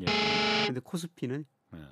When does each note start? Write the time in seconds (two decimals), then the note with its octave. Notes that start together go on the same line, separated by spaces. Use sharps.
0.07 A3 G#4